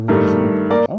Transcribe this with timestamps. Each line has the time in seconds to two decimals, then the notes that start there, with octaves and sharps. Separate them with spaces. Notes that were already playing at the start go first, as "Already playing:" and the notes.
0.08 G2 D#3 A3 G4 A#4
0.70 A#3 A#4 D5